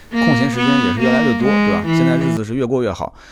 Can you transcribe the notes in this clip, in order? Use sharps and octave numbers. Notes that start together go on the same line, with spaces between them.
A#3
B3
A#3
G#3
E3